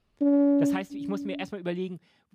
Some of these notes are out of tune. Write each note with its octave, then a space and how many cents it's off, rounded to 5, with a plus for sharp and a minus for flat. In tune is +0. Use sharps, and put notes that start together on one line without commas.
C#4 +40
C#4 +40